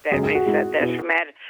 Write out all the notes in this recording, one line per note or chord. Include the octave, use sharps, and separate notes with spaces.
F#2 C#3 G#3 G#4
G#4
F#4
G#2 G#3 E4
B2 B3 E4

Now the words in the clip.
természetes, mert